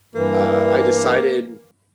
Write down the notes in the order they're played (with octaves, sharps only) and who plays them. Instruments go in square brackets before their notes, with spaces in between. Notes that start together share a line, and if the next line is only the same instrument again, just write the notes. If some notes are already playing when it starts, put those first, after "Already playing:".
[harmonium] G2 E3 [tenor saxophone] A#3